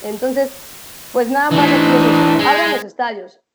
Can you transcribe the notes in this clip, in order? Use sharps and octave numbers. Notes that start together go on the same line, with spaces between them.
E3 A3 C4 D4 D#4
G#3